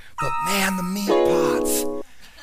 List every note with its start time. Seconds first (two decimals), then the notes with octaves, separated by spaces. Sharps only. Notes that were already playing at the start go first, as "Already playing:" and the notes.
0.18 A#5 D#6 E6
1.07 B3 D#4 F4 G#4 B4 C#5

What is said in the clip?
But man, the meat pots.